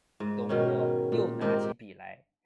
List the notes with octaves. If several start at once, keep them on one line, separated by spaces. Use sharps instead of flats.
G#2
B2 D#3 C#4
A#2
G#2 D#3 C4 G4